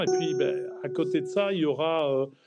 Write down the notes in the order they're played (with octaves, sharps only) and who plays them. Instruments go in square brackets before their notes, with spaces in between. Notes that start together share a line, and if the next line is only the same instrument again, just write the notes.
[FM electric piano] F#4